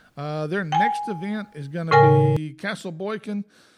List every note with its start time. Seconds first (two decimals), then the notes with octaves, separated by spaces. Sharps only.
0.72 G5 G#5
1.91 A2 C#3 A#4 G5 G#5 A#6